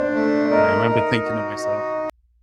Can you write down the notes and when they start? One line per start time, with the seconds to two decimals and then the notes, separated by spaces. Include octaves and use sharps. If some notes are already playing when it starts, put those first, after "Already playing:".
Already playing: D4 C5 D5
0.14 A3
0.45 D5
0.50 A#4 D#5
0.88 D#4
1.25 F#4
1.63 D#4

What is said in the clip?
And I remember thinking to myself,